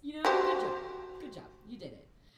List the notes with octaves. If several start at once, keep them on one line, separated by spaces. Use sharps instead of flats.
F#4 G4 C5